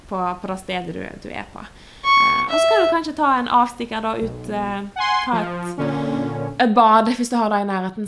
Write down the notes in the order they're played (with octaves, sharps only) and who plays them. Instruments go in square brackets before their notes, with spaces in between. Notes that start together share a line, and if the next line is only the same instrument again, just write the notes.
[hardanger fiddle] C#6
E5
[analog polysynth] B1
F#5 G#5 C6
F3
A#2 D3 C#4